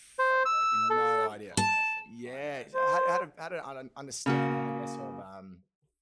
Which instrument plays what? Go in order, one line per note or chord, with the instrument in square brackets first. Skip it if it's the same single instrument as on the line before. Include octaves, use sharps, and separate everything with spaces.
[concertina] C5
E6
A4
[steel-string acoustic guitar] A5
[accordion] C5
[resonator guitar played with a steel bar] C#3 A#3 F#4